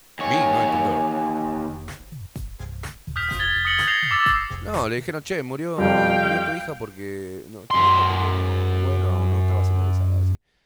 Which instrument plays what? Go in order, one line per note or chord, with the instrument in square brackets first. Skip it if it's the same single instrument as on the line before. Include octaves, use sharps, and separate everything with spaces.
[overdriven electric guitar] D#2 C#5 [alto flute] G#5
[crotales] D#6 F6 G6 B6 F7
G#6 A6 G7
D#6 A#6 C#7 F#7 G7
G6 G#6 A#6 C7 F7 G7
D6 E6 A6 A#6 C7
[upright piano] F2 G3 [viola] F5 G5
[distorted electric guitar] F#2 C6